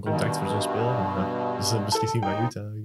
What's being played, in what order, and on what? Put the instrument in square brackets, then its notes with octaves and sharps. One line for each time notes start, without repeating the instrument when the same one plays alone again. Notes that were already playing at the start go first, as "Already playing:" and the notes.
[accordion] G2 B2 [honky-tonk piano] D#3
[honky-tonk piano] A4 A5
[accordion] D#2 D#4 [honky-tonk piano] G5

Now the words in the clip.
contract voor zo'n speler. Maar ja, dat is een beslissing van Utah.